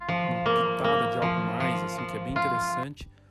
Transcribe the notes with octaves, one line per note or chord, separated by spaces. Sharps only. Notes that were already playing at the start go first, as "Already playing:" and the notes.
Already playing: F4
F3
A#3
A#3
F3
F3
F3
F4